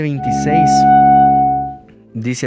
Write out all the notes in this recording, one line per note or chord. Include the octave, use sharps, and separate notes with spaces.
C#2 G#3 F#5